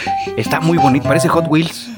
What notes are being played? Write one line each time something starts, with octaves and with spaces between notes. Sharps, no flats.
G5
G4
C4
G5
B2
C3
E3